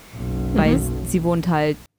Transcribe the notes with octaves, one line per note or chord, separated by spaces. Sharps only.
F#1 B1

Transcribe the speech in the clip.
Weil mhm. sie wohnt halt